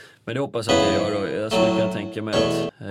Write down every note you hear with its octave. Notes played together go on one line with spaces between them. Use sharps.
F#2 C#3 E3 B3 B4
A2 F#3 A3
E2 B2 A3 C#5